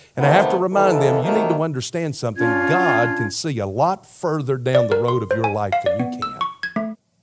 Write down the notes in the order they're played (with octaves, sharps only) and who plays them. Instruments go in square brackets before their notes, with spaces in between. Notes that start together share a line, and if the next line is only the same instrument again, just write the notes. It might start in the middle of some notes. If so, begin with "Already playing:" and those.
[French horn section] D#2 C3 D#3 A3 B3 C5
D#2 E3 A4
C3 D#3 F#3 A3 A#3
[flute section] C#4 D4 F4 G#6
[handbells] D5
A#4
C6
C5
G#5
F5
D5
B3
E6
C#6
G#6
A3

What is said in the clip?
And I have to remind them you need to understand something. God can see a lot further down the road of your life than you can.